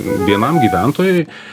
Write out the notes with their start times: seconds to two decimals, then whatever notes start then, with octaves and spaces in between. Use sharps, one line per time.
0.05 B4
0.16 G#4
0.28 B4
0.39 C#5
0.50 F#5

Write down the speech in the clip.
vienam gyventojui